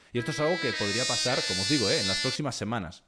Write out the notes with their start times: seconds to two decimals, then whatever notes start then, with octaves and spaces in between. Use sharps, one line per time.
0.18 E4
0.73 D#4
1.29 D4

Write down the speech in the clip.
Y esto es algo que podría pasar, como os digo, eh, en las próximas semanas.